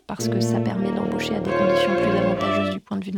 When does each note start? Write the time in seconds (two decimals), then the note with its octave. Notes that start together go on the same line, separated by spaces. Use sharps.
0.19 A#2 A3
0.79 D#1 A#3
1.47 F4 C5 C#5
1.95 A#1
2.38 G2 D5 E5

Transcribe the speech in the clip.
parce que ça permet d'embaucher à des conditions plus avantageuses du point de vue de